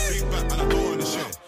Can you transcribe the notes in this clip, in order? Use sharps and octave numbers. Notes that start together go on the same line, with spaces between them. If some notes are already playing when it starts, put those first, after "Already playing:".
Already playing: G4
A2 F#3 B3
A2 E3 A3 C4 G4
D#3 G#3 B3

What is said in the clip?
Big back and I don't wanna share.